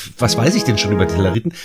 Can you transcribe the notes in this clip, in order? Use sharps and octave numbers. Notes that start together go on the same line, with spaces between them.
E2 E3 G#3 G#4
A#4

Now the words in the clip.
was weiß ich denn schon über Telleriten?